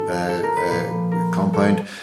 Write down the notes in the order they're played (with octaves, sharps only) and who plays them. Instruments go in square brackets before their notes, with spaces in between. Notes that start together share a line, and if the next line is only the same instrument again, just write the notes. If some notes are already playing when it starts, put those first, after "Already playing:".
Already playing: [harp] G#2 D#3 A4
A4
A#4
B4
A#2 F3 B4
A#4
A4